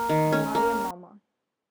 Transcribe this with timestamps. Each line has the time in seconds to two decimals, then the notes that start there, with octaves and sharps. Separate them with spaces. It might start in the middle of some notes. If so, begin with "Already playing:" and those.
Already playing: A#3
0.09 D#3
0.32 C#4
0.55 A#3